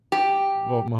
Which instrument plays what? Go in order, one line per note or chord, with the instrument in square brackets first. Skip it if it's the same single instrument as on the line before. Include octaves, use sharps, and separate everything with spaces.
[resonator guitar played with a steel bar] G4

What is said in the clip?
vad man